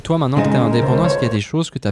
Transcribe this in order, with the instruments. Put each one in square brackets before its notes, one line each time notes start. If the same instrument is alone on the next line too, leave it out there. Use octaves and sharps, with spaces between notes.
[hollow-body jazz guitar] C#3 G#3 D#4
[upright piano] A#4
[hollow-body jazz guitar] C#2 [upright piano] C5
[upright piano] C5
C#5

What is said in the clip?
Toi, maintenant que tu es indépendant, est-ce qu'il y a des choses que tu as